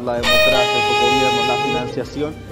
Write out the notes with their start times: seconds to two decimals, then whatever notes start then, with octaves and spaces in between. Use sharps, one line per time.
0.23 D#5
0.54 G#4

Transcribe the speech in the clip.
la democracia, el cogobierno, la financiación,